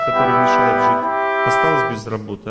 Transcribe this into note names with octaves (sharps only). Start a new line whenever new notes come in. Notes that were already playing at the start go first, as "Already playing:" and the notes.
Already playing: E5
G3 B3 E4 G4
C4 E4 G4